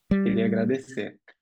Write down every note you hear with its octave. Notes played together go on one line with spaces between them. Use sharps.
G3